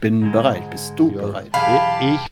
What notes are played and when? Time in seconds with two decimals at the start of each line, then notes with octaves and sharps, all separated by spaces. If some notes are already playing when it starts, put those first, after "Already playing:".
0.22 G#2 D3 G#3
1.54 B1 E2 G4 G#4 F5 A5 B5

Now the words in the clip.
bin bereit. Bist du ja, bereit? Ich